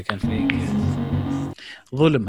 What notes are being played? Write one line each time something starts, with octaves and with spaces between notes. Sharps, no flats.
F#2 C#3 A#3
C#4
F#2 C#3 B3
G#3
F#2 C#3 B3
A#3
F#2 C#3 B3
C#4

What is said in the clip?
كان فريق ظلم